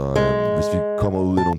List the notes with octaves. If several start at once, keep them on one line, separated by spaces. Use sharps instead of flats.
G#3
A5